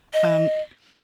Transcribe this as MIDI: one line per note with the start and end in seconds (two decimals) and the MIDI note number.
0.13 0.61 75